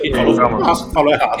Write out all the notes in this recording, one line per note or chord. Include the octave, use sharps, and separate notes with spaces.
C2 B2 A#3 C4 D#5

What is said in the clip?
Quem falou foi o Calma. Carrasco que falou errado.